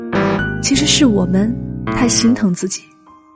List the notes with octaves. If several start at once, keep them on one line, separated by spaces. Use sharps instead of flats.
G#1 E3 G3
G#1 F#6
B1 C#3
A2
G#2